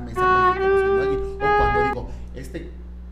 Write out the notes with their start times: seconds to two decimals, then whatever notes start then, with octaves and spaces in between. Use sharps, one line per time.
0.17 F#4
0.59 G4
1.41 G#4